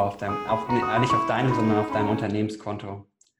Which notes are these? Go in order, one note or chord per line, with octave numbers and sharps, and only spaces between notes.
G#4 D#6
B5
F#4 A#5
D#6
B5
E4 C#6
D#4 B5
C#4 B5
A#5
G#5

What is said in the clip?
auf deinem, auf, äh, nicht auf deinem, sondern auf deinem Unternehmenskonto.